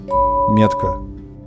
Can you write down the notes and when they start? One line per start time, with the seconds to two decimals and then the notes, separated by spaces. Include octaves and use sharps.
0.08 C#5 B5